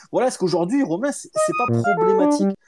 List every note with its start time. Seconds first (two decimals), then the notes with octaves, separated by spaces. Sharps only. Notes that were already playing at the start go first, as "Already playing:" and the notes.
1.36 D#5
1.52 D#6
1.68 A#2
1.84 F5
1.97 A4
2.20 D4
2.39 G3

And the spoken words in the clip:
Voilà, est-ce qu'aujourd'hui, Romain, c'est pas problématique